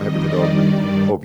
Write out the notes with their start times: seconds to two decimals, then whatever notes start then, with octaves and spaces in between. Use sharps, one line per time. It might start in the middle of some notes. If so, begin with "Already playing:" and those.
Already playing: F2 D#3 G3 D#5
0.14 D5
0.42 G2 D#3 G3